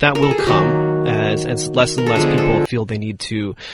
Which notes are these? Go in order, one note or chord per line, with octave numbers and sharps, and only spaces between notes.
A#4
A4
G#4
G4
D#3 F#3 A#3 F#4
A#4
A4
D3 F3 G#3 B3 G#4
A4